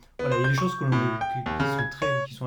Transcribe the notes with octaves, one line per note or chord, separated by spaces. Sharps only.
B3
C5
G6
C#6
A2
G5
D#2
C#3
G#6
C#5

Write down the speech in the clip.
voilà, il y a des choses que l'on est, que- qui sont très, qui sont